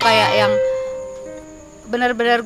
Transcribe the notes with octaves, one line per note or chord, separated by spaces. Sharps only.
C5 A#5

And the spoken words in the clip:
kayak yang bener-bener